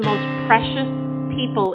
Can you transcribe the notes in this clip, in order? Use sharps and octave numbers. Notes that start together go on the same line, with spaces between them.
D3 C4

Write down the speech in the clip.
most precious people